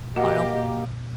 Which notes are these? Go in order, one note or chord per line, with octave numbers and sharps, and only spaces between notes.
A#3 F#4 G4 D#5 F#5